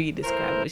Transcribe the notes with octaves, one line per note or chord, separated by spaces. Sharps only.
A2 E3 A#4 C5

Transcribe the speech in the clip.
you describe it. But